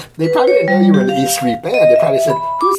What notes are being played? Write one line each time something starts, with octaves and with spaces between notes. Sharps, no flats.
B4
C#5
G3
G4
F5
D#5
E5
B5
D6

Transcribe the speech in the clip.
they probably didn't know you were in the East Street Band. They probably said, "Who's